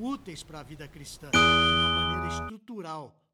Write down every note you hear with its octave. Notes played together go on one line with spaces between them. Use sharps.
E2 D#6 F#6 D7 G7